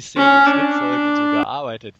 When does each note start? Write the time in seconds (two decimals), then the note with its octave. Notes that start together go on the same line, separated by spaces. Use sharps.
0.17 C#4
0.47 D4